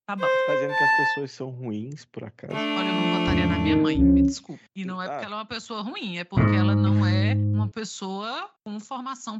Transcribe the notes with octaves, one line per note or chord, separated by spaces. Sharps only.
C5
A5
A3 D4
F3
E2 G#2 C#3
D#3
C#2 D3 F3 C#4
G#2